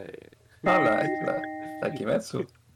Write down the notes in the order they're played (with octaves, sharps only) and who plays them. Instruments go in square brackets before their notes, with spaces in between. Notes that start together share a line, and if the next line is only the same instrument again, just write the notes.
[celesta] D#4 D#5 G5 A#6 C7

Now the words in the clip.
De... No, la, la, la Kimetsu.